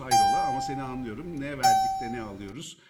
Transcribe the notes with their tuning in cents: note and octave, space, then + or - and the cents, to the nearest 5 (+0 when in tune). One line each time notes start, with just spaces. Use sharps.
G5 +15
G5 -30